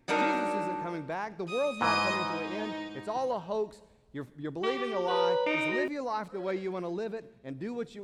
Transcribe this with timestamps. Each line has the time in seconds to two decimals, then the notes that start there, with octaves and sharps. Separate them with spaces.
0.08 F#3 G3 D4 D#4 A#4
1.48 D#6
1.81 G#2 E3 D#5 D#6
2.24 D#4
4.63 G4
5.08 B4 C#5 A#5
5.46 D#4 D7
5.69 F#4 A#6